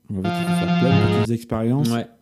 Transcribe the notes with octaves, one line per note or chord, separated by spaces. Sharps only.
F3
F3
F3
G#2